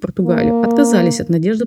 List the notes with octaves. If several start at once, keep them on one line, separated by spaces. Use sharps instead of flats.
A#3